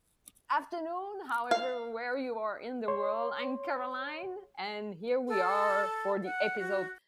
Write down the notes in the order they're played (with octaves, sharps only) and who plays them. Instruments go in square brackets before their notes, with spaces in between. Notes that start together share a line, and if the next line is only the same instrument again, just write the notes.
[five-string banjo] F5
[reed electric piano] C#5 C6
[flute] A4
F#5
F#4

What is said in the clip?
afternoon, however, where you are in the world. I'm Caroline, and here we are for the episode